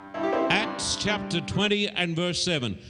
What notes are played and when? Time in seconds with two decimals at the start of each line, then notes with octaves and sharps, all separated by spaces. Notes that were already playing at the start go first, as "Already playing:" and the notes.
Already playing: G2
0.14 G2 E4
0.23 G4
0.33 C4 E4
0.61 G2 D4
1.06 G3
1.52 G3